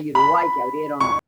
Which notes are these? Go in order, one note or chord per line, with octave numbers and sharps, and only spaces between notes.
B5
C#6